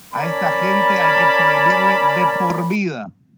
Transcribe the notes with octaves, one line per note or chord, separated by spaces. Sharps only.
C#4 A#4 D5 G#5 A5 B5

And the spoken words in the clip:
A esta gente hay que prohibirle de por vida